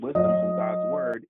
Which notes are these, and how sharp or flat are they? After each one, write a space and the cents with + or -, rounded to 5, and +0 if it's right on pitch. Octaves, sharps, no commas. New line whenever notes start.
F#3 -35 D#5 +0